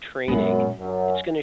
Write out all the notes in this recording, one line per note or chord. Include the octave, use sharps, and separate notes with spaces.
F#2 A#2 G#3 B3
F#2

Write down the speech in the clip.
training. It's going to